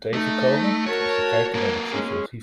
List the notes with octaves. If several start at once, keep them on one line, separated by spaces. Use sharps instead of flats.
A3 D#4
F#4 A#4 C#5 A5
A#3 B4
G#3 C#4 G#4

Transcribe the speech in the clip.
tegenkomen. Als we kijken naar de psychologie